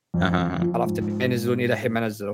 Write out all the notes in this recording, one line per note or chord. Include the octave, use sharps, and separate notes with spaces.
F2
F2
F3
G#2